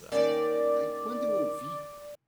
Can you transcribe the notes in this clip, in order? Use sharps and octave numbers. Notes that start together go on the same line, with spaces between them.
D#3 A#3 C#4 D5